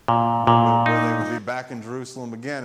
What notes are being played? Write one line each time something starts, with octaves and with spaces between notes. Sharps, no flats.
A#2
A#2
D#4